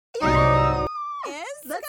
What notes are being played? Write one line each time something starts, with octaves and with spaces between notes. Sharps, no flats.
C2 G#2 C3 F#3 D#4 F#4 D5